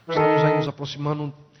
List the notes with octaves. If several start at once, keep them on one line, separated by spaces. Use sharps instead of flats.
E3
D#3 A4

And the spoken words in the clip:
Estamos aí nos aproximando